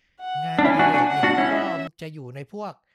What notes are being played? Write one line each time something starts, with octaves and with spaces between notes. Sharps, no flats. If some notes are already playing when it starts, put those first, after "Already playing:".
F#5
D4
C#4 E4 G#5
D4 F#4
D4 F#4
F#5
D4 F#4
C#4 E4
E5